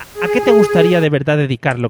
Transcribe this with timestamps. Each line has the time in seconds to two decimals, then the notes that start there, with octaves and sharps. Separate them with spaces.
0.13 G#4